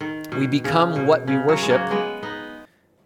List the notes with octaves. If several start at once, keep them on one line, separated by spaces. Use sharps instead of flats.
D#3
B2
C#3
B2
C#3
F#3
G#3
F#3 A#3
G#3 B3
B3 D#4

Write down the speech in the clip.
We Become What We Worship,